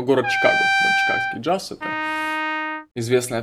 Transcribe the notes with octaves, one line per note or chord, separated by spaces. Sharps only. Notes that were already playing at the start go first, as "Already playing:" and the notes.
G5
D#4